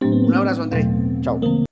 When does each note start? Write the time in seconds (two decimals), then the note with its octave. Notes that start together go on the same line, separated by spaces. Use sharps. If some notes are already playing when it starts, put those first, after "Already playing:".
0.01 A2 F#3 A3 C4 D4 G4
0.12 B3
0.24 A#3
0.35 B3
0.71 E2 B2 F#3 A3
1.42 D3 F3 A3 A#3 C4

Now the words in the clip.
Un abrazo, André. Chao.